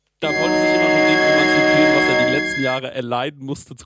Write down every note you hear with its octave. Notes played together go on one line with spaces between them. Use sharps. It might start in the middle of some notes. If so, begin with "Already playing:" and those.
D#2 F#3 D#4 G#6 C7